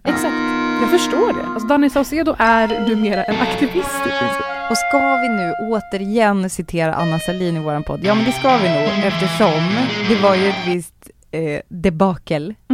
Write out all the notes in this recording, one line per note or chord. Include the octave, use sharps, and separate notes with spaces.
D#3 B3 F4 F6 A#6
A#5 F6 C7
A#4 F5
G7
F5
F#3 A4
C#4
F5
D#5
C3
G5
E2
E5
G#3
E3
E3
A#2
G#3
G#2
F#2
G5